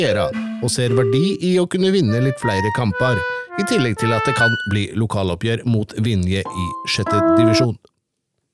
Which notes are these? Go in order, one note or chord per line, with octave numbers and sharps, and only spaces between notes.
C5
A3
G4
D5
A#5
B4
F4
A4
F#6
C6
E4